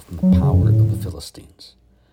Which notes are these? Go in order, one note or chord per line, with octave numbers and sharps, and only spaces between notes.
F#3
F2
C#3
F#2
A2